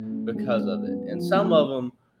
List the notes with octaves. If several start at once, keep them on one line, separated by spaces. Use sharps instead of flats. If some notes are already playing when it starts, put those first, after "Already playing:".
Already playing: A2
C#3
G#3
B3
F#2
F3
A3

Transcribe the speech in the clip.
because of it. And some of them